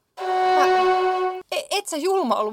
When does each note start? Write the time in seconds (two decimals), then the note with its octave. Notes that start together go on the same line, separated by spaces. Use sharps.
0.24 F#4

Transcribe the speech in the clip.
Mä, e, et sä julma ollut.